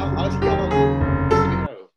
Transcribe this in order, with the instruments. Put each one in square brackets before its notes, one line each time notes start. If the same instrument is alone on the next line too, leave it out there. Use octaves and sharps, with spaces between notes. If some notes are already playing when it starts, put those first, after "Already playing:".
Already playing: [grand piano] F1 C#3
F#3
D#2 G4
C#3 G#4
F1
F#3 A4